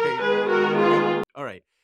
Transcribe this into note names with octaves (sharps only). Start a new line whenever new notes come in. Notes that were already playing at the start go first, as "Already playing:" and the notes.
Already playing: A#4
D#3 G#3 B3 G#4 B4
F#4 A#4
F4 G#4